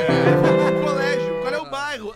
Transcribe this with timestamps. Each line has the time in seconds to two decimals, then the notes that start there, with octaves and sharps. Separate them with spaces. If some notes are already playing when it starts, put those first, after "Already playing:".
Already playing: B4
0.08 C3 E3
0.26 D3 F3
0.44 E3 G3 C5
0.97 B4